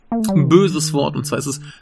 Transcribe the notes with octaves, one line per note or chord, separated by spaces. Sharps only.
A#3
A3
G3
F#3
D#3
F#3
D#3
C3
D3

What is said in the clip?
ein böses Wort, und zwar ist es